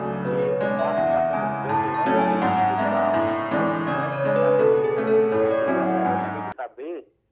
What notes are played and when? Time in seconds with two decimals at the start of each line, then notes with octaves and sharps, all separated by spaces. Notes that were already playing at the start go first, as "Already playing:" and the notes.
Already playing: C#2 C#3 F#3 A3 D4
0.25 B2 B4
0.42 C#5
0.61 G#3 D5
0.64 D4
0.79 E5
0.96 E2 F#5
1.33 C#3 G#3 G#5
1.69 A2 A5
1.94 A5
2.05 F#3 A3 C#4
2.18 G#5
2.42 G#2 F#5
2.78 G#3 B3 D4 E5
3.14 A2
3.51 E3 G#3 D4
3.87 C#3 D5
4.12 C#5
4.23 G#3 D4
4.36 B4
4.59 B2 A4
4.84 G#4
4.96 A3 C#4
5.07 A4
5.32 A2 C#5
5.50 D5
5.68 F#3 C#4 E4 G#5
5.86 F#5
6.05 G#2 G#5